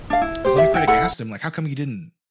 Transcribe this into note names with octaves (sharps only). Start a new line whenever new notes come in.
D4 F5
E4
G4 C5
G4 E5
E4 F#5 G5
E4 A4 F#5 B5